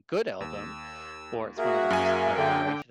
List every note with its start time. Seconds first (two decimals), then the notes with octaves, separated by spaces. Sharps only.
0.40 D#2 E6
1.58 A#3 F#4 G#4 A#4 E5
1.90 F#2 G#5
2.36 D3 G5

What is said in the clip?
good album or it's one of the most overrated